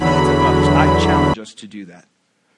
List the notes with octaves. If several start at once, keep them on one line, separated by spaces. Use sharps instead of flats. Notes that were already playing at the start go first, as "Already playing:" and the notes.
Already playing: E2 D3 F#3 B5